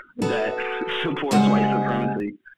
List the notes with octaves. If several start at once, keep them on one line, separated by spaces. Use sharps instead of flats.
B3 F#4 A4
C#3 G3 G#3 G#4 C5 F#5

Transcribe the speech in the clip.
that supports white supremacy,